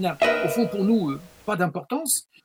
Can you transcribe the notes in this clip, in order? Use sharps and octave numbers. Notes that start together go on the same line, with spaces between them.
A#4 B4 D#5 E5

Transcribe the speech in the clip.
n'a, au fond, pour nous, pas d'importance,